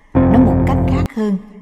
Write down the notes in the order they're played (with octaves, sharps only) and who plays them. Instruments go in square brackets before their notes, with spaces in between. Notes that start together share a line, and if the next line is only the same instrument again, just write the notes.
[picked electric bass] G1 F2 C3 C4